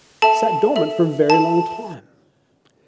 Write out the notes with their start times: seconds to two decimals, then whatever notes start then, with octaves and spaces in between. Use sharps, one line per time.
0.22 A4 E5 A5
0.76 A4 E5
1.30 A4 E5 A5